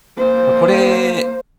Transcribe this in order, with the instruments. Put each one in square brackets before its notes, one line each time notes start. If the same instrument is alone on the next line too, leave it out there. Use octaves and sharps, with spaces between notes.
[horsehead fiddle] A#3 C5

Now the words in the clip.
まあ、これ、